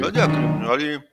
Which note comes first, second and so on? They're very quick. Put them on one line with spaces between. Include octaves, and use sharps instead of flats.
D#3 F#3 D4 D#4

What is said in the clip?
לא יודע, כאילו, נראה לי...